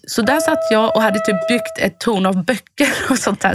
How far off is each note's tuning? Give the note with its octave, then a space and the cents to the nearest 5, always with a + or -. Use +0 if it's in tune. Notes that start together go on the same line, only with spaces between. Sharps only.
E5 -20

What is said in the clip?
Så där satt jag och hade typ byggt ett torn av böcker och sånt där